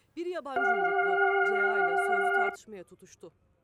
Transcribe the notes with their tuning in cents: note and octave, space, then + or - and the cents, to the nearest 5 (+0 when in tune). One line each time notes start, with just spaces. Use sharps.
G4 +0 F5 +40